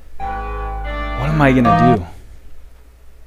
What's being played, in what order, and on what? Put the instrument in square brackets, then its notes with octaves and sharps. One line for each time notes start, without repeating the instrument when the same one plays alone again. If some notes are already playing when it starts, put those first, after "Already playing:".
[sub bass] G#1 [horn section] G#2 G#3 B4 [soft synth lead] G5
[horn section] A3 D4 D5
[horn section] D#3 G#4 [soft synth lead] A3
[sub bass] B1 [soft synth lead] E3 [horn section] D#4 [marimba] F5 D6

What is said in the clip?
What am I going to do?